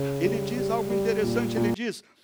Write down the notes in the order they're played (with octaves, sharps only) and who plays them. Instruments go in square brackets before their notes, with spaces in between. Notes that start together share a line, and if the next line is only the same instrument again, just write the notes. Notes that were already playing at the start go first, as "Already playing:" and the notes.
Already playing: [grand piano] C#3
G3
G3
G3
A#2
A#2